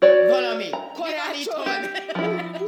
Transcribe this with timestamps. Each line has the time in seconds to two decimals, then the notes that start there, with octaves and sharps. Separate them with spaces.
0.02 F#4 C#5 D5
0.73 A#5
1.66 G4
2.15 F3 E4